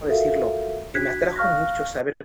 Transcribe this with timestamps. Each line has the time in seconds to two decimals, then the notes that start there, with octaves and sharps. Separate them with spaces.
0.08 F4 F#4 A4 A#4 E5 F5
0.95 D4 F#4 F#6 G#6 B6 C7
1.36 F5 C#6 F6 F#6 A#6